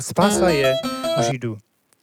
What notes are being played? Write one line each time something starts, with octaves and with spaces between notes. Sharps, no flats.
G#3
C#2
D#4
E5
C4
E4
A#2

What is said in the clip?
spasa je u Židů.